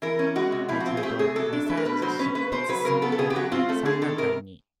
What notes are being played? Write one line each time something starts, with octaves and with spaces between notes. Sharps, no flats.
E3 A#4
C#4
G#3 F#4
C3
F3 E4
F#4
C4 F4
G#4
A3 G4
C3 G#4
F#3 A4
D4
A3 B4
A#4
B2 B4
F#3 C5
C#4 B4
A#3 B4
B2 C5
F#3 B4
C#3 A#4
B3 A4
A4
C#3 G#4
G4
F#3 F#4
C4 F4
A3 A4
D3 G#4
D#3 A4
C3 A#4